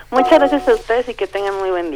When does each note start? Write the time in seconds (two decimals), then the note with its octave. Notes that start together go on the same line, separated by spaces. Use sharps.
0.17 F#4 A#4 F#5